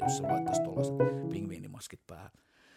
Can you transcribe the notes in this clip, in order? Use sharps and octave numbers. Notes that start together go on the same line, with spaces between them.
F#5
C#3 G5
E5
E3 F#5
F#5
E3 E5
C#3 C#5
C#3 B4
E3